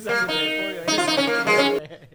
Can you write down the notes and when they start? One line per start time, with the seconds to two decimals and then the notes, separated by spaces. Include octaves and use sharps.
0.09 A#3
0.28 D#4
0.88 D#4
0.98 F4
1.07 D#4
1.17 C#4
1.27 A#3
1.47 G#3
1.58 C#4